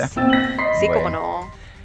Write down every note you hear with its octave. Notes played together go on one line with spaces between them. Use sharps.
A#2 B3 C4 G5 E6 A6
A#6 F#7
D#5 B5 C6 B6 C7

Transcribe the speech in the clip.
Ah, sí, sí, como no.